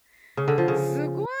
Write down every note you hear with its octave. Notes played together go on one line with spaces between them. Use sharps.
C#3
D3
F3
C#3